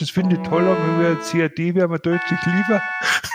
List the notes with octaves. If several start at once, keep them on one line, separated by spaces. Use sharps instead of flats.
E3 F#3
A3 E4 A4
F#5 A5 C#6